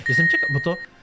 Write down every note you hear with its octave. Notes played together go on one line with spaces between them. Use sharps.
A#6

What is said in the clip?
Jestem ciekaw, bo to